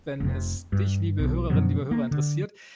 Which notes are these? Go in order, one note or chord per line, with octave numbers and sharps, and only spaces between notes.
F1 C3
G2
B1
F#2 B2 F3 F#3
A#3
D3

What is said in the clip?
Wenn es dich, liebe Hörerinnen, liebe Hörer, interessiert,